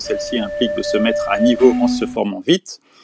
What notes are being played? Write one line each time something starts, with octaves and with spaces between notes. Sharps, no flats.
D5
B3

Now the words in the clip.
celle-ci implique de se mettre à niveau en se formant vite,